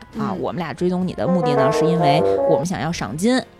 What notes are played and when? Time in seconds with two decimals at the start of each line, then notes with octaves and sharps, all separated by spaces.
1.26 C4
1.42 B3
1.57 A3
1.72 D#3
2.00 F3
2.18 G2
2.37 C#4